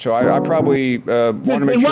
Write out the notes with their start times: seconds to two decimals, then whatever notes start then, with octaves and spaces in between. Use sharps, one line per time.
0.21 D3 F#3 B3
0.59 C3 E3